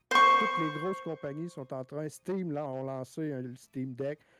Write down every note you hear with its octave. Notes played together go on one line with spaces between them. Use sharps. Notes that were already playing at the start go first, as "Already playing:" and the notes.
C5 C#6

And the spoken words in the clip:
Toutes les grosses compagnies sont en train. Steam là, ont lancé un Steam Deck.